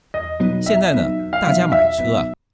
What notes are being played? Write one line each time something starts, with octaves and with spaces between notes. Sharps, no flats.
E2 D#5
B2 F#3 B3 D#4
E2 E5
B2 F#3 B3 D#4
E2
F5
B2 F#3 B3 D#4 E5
F5
E2 E5
B2 F#3 B3 D#4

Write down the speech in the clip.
现在呢，大家买车啊，